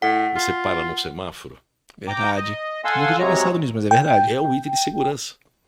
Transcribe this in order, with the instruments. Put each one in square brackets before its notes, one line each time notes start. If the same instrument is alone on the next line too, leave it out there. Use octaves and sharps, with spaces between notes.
[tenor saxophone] A2 [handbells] F#5
[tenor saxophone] F4
[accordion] G5 A#5 D6
D#5
A4 F5 F#5 G#5 C6 E6
C3 F#3 G#3 C#5 A#5
[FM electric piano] G5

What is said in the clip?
Você para num semáforo. Verdade. Nunca tinha pensado nisso, mas é verdade. É um item de segurança.